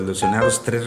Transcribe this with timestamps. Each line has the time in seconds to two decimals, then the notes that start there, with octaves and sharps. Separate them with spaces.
0.22 G#5
0.42 C5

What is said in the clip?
los lesionados, tres